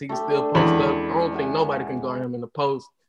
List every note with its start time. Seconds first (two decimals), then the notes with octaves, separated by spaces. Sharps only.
0.09 A3 G4
0.30 D4
0.55 E2 G#3 C#4 B5
1.32 E5 F#5 G#5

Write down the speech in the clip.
He can still post up. I don't think nobody can guard him in the post.